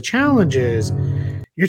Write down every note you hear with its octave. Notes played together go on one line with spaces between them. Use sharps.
G#1 F#2 C#3 C4
F#3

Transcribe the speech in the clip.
challenge is you're